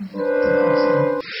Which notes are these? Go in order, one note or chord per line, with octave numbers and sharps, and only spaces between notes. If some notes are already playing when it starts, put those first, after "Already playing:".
C#4 D4 B4 C5